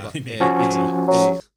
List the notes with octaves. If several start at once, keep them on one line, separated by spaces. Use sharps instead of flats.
F3 C#4 F#4
F#3